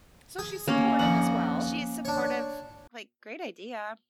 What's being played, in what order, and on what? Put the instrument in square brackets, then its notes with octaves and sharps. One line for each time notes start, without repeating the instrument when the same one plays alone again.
[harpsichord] G#4
[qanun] A#3 C#4
[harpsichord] F2 D#3 [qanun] F#5
[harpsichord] D4 C#5